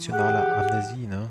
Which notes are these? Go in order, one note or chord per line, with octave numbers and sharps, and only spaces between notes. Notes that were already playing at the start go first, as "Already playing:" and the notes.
G4 G#4 F#5